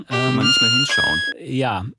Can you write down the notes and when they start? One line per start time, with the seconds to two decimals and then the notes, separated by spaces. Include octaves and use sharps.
0.11 G4
0.42 F6
0.89 G#6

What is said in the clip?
Ähm, Kann man nicht mal hinschauen. Ja.